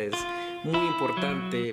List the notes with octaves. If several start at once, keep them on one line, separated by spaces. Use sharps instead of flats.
F4
E4
F#3